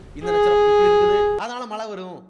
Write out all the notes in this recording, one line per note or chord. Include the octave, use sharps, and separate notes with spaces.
G#4